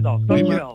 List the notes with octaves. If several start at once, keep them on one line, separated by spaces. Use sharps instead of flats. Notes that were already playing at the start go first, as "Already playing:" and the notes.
Already playing: A2
G3 D4 F4 C#5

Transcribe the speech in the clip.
dag. Dankjewel.